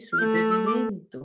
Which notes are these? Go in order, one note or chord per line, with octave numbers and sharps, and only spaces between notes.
F6
A3 G6
B6
E6
D6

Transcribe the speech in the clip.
sul godimento